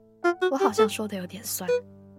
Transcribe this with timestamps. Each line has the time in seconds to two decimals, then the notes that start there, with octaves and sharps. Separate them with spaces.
0.24 F4
0.42 F#4
0.61 G4
0.78 A4
1.69 B4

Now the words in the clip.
我好像说的有点酸。